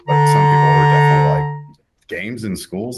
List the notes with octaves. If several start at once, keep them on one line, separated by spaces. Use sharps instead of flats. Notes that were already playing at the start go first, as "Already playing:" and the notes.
D3 A#5